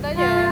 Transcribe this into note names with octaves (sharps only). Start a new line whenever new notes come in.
F4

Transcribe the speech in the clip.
tanya